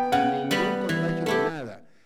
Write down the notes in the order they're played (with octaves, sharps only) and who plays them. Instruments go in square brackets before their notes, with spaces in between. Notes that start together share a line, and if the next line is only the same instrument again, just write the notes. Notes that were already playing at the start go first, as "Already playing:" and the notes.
Already playing: [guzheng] B3 [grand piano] G5
[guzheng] C#3 [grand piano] F#5
[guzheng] G3 B3
E3
A3 E4 G4